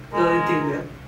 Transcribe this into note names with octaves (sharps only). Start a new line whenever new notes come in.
G#3 A#4